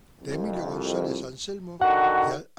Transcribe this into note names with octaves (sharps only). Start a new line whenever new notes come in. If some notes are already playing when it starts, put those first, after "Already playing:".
C2 F2
D3 D#3 F#4 F#5